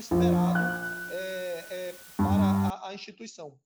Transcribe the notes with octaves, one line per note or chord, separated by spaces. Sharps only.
A#1
F#6
G2